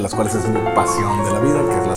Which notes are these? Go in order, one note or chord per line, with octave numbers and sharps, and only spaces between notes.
A2 F#4
F#4
F3 F#4
A4
A2 A4
F5
F3 C6
C#6
A#2 C6
A#5
F3 C#5
C#5
A#2 A#4
A4
F3
F#4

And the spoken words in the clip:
las cuales es mi pasión de la vida, que es la